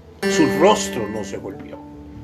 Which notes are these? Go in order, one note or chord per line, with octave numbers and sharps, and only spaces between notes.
G3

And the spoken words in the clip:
Su rostro no se volvió.